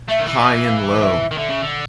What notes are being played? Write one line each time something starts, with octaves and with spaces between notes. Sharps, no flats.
A3 E5
D#3
E3
F5
E5
D#3
D3 E5
C#3
D3